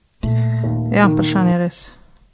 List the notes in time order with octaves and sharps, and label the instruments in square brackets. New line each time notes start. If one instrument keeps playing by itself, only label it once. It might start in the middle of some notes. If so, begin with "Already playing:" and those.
[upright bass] A#2 [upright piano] A3
[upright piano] D#2
D#3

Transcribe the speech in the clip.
Ja, vprašanje je res.